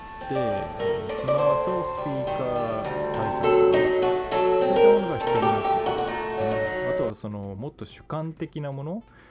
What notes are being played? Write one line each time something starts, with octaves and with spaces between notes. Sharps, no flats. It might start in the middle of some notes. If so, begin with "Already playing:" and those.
Already playing: A3
C4
D5
A2
A3 A#4
A3 D5
C5
D5
A2 C5
D2
G3
D#3
G3
D2
C3
F#3 A4
F#3 D#4
A3 F#4
F#3 A4
C4
A#4
C4
A3 A4
A#4
A4
G4
A3
G4
A#2
F#4
F#4
A3 D#4
F#3 F#4
D#4
F#3